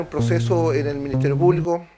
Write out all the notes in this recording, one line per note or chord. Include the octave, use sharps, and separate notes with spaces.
A#2
C3
C#3
D#3